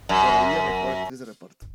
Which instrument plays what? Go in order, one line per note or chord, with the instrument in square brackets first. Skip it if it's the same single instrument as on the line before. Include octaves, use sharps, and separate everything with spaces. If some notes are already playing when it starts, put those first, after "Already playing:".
[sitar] F#2